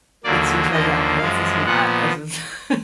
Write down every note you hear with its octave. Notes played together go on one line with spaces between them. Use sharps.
D#2 D3 F#3 A#3 D5
D#2 D3 F3 A#3 D#5
F#2 F3 G#3 F5
A#2 F3 B3 F#5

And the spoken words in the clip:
beziehungsweise auch letztes Mal. Also